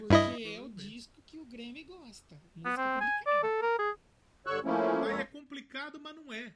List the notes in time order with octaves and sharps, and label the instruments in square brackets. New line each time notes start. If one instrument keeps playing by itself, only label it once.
[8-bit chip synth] G2 E4 D#5
[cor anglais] B3
C4
G#5
D5
A4
A#4
G#4
[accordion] G2 D3 C#5 C#6 E6 F#6
F3 A3 A#3 C#4 E4
F2 G#3 A#3 A4 C#5